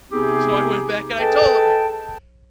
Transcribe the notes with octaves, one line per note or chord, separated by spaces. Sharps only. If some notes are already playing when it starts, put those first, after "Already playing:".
C3 B3 C4 D#4 G4 G#4
G#4 A4 B4 D#5 G5 A5